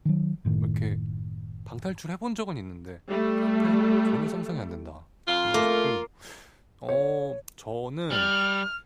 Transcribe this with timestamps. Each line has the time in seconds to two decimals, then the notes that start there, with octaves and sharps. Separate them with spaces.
0.05 D#3 F#3
0.45 F#1 A2 D#3
3.09 G3 A3
5.28 F2 F4 F5
5.54 A3 A#3
6.89 C#5
8.12 G3 F6